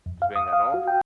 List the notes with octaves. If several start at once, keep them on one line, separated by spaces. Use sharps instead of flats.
F2
F5
D#6
F5
F#4
G5